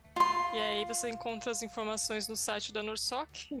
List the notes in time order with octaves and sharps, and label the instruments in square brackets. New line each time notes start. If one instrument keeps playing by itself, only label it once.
[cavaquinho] F4 C6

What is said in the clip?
E aí você encontra as informações no site da Norsok.